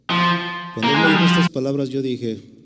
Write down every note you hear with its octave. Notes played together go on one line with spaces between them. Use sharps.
F3
A#3
G#3
G3
F3